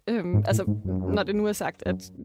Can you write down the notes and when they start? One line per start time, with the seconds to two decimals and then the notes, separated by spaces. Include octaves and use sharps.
0.33 G#2
0.51 A2
0.67 G#2
0.85 F#2
1.86 F#2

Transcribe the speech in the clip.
Øhm, altså, når det nu er sagt, at